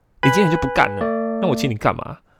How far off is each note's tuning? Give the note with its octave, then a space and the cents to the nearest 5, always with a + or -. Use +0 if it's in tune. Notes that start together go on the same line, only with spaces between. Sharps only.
B4 +0 G#5 -20 B5 +0
A3 +40 D5 +0